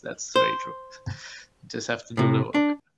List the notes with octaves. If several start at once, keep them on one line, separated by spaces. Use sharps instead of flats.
C5
A2 C3
D4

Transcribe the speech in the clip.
That's very true. Just have to do the work,